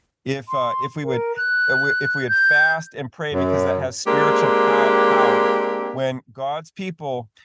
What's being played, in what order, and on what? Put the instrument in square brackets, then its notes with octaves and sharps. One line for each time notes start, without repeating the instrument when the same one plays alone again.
[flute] C6
A#4
F#6
G6
[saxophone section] F#2
G#3 A#3 C4 D4 G4